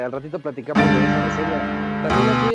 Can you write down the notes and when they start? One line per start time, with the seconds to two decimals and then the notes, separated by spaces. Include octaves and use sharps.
0.75 C#2 G2 D3 A6 D7
2.10 D2 B2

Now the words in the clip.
al ratito platicamos de esa reseña. También aquí